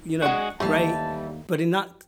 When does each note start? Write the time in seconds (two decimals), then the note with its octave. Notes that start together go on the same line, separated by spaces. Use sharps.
0.22 G#3 D4 F#4 G#4 F#5
0.60 D#2 E3 G3 A3 E4 A5